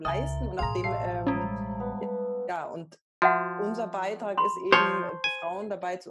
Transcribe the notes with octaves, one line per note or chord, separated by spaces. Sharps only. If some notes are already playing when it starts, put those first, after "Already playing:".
C#2 A#4 E5 G#5 C6 D#6
A1 B2 G#4 F5 A#5 C6
A3 G4 F5 C7
G3 G#3 C#4
B3
F3 F#4 E5 F#5
B5 C6
F3 C5 C#5 A5 C#6
G#5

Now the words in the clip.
leisten. Und nachdem, ähm, ja, und unser Beitrag ist eben, Frauen dabei zu